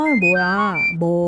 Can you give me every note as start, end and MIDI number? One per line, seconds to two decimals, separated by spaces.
0.05 0.18 96
0.21 0.32 99
0.34 0.56 91
0.57 0.70 85
0.74 0.88 98